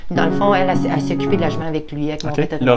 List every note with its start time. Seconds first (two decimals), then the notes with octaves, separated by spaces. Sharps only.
0.15 C#3 F#3 G#4
0.29 F#4
0.43 G#4
0.72 C#3 F#3
1.19 G#4
1.27 A2 F#3 F#4